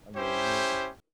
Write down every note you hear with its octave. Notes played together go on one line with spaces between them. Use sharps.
C#4 E4 G4 C5